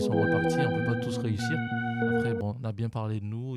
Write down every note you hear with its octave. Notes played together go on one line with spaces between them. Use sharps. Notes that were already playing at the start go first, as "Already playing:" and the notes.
Already playing: G#3 B3
E3 G5
B3
A#2
A#2
A#2 F#5
A#2
A#3